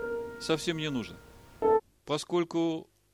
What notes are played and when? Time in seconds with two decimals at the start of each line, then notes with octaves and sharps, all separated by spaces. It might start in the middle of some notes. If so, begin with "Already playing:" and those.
Already playing: A#4
1.62 A4